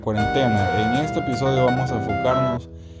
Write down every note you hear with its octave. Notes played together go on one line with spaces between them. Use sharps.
C3 D#3 G3 F#5
A#2 F3
A2 E3 G3 F5
C3 D#3 F#3 F#5
F5
F#5
F#5
C3 E3 G3 F#5
F5
B2 G3 E5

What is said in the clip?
cuarentena. En este episodio vamos a enfocarnos